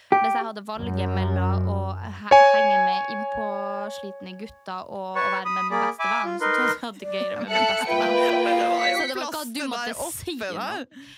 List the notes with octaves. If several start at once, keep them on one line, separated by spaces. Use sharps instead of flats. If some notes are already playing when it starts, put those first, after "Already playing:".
G4
F#2
C#5 G#5
B4 C#5 A5 C#6
B5 D#6
A#3 G#4 D5 B5
E5 G#5 B5 D6
F4
D#4 A#4 B4 C6
D5
A4 E5 F#6 C#7
A#3 F4 B4 E5 G5
F5
B6 C#7